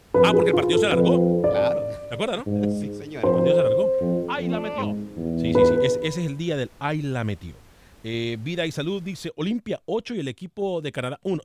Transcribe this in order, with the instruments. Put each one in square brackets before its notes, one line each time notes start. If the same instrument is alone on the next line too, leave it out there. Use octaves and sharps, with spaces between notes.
[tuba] F2 [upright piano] B4
[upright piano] G#4
F4
A4
[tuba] F2 [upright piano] B4
[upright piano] D5
[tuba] G#2
[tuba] F2 [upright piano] C5
[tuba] F2
F2
G#2
E2
[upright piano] B4